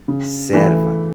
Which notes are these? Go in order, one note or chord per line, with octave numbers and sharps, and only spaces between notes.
C#3
E3 A3 E4